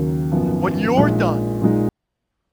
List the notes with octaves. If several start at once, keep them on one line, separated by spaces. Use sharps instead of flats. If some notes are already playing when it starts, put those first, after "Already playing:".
Already playing: D#2 C#3 F#3 A#3
G#1 F#2 F3 B3
A#1 A#2 G#3 D#4
A#2 G#3 D#4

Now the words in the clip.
when you're done,